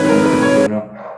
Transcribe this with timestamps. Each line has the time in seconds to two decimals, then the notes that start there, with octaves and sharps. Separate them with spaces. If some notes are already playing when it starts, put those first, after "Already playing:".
Already playing: F2 D#3 G#3 D#4 B4 C#5
0.08 A#4
0.25 B4
0.42 C#5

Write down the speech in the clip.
Por ejemplo, tengo un sobrino